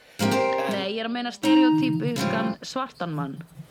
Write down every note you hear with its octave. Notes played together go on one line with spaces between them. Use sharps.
F3 A#3 C4 G4 E5
G4 A#4 C5 D5
G3
D#4 A#5
A2 C#3 F3 G3